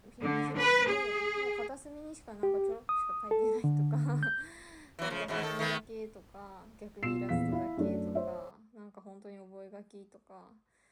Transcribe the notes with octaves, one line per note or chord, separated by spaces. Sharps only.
D3
B4
G#4
G4
D#6
A4
D3
G6
E3 F#3
C#3 F3
G#2 B2 E3
D#3 A4
D#3 A3 B3
B2 F4 E6 C7 E7
D#1 E2 E3 B3 F5 B6
E4 F5
F#2 A3 D4
C5 C#5 E5